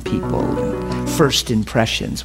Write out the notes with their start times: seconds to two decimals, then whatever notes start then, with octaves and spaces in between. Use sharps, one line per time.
0.06 F#3
0.23 B2
0.40 D4
0.56 B4
0.73 F#3
0.90 B2
1.06 D4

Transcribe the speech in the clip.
people and first impressions.